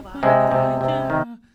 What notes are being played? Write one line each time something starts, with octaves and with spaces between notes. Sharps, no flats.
C3 G#3
C3
C3
D#3